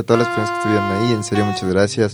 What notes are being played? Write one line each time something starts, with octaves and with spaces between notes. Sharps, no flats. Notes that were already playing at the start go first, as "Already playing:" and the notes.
F4
F#4